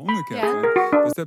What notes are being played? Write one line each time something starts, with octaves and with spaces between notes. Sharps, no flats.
B5
G#4
A#4
F#4
D4